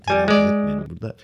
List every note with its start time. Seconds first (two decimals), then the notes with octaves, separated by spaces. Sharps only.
0.08 G3 G#5
0.28 G#3 D5